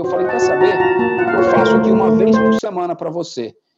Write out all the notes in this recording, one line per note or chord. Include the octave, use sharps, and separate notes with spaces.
F#4 C5
D#5
F#4 F#5
A5
F#4 F#5
A5
F#4 A#5
A5
F4 A#5
A#3 A5
F4 F#5
F5
F4 C#5
C5
A3 A#4
A3
A3
A3
A3 C5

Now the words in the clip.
Eu falei, quer saber? Eu faço aqui uma vez por semana para você.